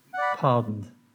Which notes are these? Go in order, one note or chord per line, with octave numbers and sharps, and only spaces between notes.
D5 F#5 B5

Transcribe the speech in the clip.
pardoned,